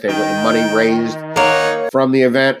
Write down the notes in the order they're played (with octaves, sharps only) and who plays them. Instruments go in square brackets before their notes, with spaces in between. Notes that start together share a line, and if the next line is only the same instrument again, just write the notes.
[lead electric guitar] D#3 [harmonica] G5
[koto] A#3 C#5 [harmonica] D#4 F#5